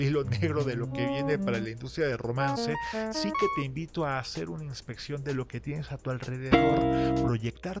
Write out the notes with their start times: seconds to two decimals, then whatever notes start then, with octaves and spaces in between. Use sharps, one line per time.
0.21 G2
0.55 C3
0.92 C#4
1.37 G3
2.39 C#4
2.57 A#3
2.74 A#5
2.93 A3
3.14 D#4
3.34 C#6
6.52 C2 C#4 E4 A#4 F5